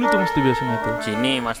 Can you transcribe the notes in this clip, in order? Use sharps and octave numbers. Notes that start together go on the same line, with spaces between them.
D4 A#4
A4 A#4
A4
A4
A3
D4
A3 A4
D4
A#3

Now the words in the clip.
itu mesti biasanya tuh. Sini Mas